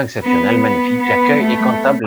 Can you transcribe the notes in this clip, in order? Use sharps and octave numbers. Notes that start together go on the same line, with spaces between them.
B3
B3
B3
A3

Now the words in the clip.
exceptionnel, magnifique. J'accueille et comptable